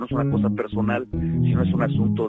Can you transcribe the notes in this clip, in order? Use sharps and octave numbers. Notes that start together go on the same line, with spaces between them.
C#3
G#2
G#2
E2 E3
B2
F#2
C#3
G#2